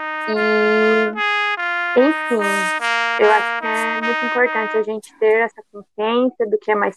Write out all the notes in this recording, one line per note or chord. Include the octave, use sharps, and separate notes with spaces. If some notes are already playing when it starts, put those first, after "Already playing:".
Already playing: D#4
F4
G#4
F4
D#4
D#4
A#3
A#3
D#4
D#4
D#4